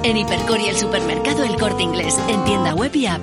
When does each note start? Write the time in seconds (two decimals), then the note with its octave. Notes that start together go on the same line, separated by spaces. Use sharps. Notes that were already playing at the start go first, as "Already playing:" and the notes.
Already playing: A#3
0.28 A4
0.40 G#4
0.52 A4
0.72 A#3
1.59 B3
2.03 C4 G#4
2.18 G#4
2.33 F#4
2.47 E4